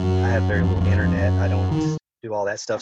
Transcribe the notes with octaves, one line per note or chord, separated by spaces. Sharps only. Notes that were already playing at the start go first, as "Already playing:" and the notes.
Already playing: F#2
F2
F#2
F2
F#2
F2
F#2
D#3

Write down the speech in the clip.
I have very little internet. I don't do all that stuff.